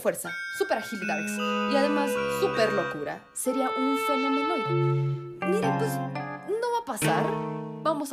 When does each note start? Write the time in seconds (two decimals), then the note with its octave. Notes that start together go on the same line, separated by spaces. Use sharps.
0.25 F6 G6 C#7
1.02 G#3 F#6 D#7 E7
1.39 B4 D#6 F7 F#7
2.15 C#2 C#6 F6 D7
2.53 C#6 G6 A#6
3.47 A4
4.65 C#3 F4
5.42 F#3 G4
5.63 C#3 C4 F4 C5 G5 A5
6.15 D4 G#4 F#5
7.02 D#3 A3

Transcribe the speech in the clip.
fuerza, super agilidarks y además super locura, sería un fenomenoide. Miren, pues no va a pasar. Vamos